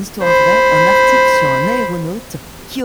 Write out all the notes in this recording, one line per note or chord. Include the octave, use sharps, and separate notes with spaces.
C5 B5